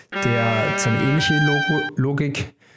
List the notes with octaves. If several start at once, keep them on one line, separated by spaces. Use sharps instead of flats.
G3
G5